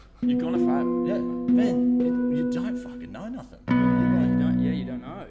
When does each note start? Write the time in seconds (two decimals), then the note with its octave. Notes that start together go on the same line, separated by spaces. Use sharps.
0.23 B3
0.55 F4
1.48 B3
2.00 B4
3.68 B1 B3